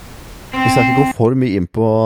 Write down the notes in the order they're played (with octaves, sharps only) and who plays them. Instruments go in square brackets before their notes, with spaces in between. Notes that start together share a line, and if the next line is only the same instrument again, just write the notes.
[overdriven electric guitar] C4